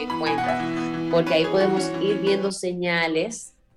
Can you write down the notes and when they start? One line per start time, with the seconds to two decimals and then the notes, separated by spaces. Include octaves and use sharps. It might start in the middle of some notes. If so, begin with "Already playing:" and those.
Already playing: B3
0.10 E3 B5
0.26 B2 G#5
0.38 F#5
0.44 B3 E5
0.60 E3
0.77 B3
0.94 E3
1.11 B3
1.26 C#4 B4
1.44 E3 G#4
1.60 E3 F#4
1.77 C#4
1.94 E3
2.10 C#4
2.26 C#4 B4